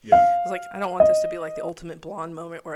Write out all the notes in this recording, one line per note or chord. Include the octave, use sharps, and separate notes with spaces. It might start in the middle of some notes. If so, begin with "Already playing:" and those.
F5
D#5